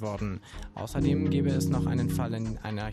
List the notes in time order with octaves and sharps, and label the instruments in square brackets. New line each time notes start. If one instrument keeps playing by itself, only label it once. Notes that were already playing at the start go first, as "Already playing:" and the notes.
[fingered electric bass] F#2 D#3